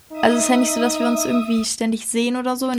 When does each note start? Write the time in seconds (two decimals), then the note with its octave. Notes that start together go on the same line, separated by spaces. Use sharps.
0.12 D#4 E5 D#6